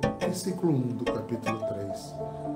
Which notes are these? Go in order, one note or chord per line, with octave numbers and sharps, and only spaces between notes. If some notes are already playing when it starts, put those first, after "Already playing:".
C#4 D#4 E4 G4 B4 D5
A2 F3 F#3 E4
C#4 D#4 F4 A#4
C#5 D#5 G5 G#5 C#6 D6